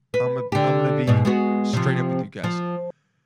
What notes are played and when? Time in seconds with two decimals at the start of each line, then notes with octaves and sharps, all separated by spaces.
0.14 B4
0.52 D3 G4
1.07 G#2 B2
1.25 G#3 B3 F#4
1.73 C3 F3
2.44 F3